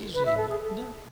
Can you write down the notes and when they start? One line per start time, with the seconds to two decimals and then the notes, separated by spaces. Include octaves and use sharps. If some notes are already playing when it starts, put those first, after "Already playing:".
0.14 B4
0.26 E5
0.37 A4
0.49 G#4
0.61 A4